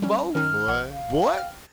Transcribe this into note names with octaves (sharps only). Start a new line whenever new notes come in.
G3 C#4
D#3 C#4 D#4 F6
A#1 F#5 G#6
F5
G5 F6